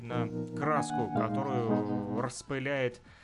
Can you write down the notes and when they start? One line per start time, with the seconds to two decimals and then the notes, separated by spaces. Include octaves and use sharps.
0.09 A#2 F3 B3 D#4 A#4
0.63 D#3 A#3 D4 F#5
0.76 G#5
0.90 F#5
1.15 A#2 G#3 D#4 F5
1.42 F#5
1.67 B2 G#3 B3 D#4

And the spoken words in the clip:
на краску, которую распыляет